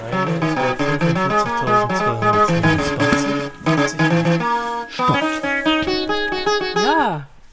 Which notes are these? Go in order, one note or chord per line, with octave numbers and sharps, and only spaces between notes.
F#3
E3
D#3
B2
C#3
E3
F#3
G#3
A#3
G#3
F#3
G#3
G#3
G#3
E3
D#3
C#3
C#3
D#3
C#3
D#3
E3
E3
A#3
B3
C#4
D#4
C#4
D#4
F#4
G#4
F#4
G#4
F#4
G#4